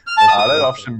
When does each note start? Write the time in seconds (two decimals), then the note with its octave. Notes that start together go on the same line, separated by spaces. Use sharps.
0.07 F6
0.17 A5
0.28 D#6
0.38 D#6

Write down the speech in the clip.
No ale tak, owszem, tak.